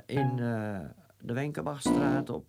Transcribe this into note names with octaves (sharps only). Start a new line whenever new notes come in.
C#3 G#5
A#1 B3 B5